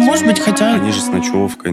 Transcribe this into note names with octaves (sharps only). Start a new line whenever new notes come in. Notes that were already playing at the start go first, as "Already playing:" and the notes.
Already playing: D#4
C#4
B3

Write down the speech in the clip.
может быть, хотя... Они же с ночевкой,